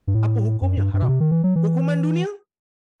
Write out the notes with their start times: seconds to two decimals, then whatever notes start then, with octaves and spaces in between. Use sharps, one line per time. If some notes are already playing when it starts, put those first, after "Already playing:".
0.07 G2
0.15 A2
0.62 F#2
0.77 G2
0.94 G2
1.02 B2
1.08 C3
1.20 D#3
1.31 E3
1.44 F#3
1.56 E3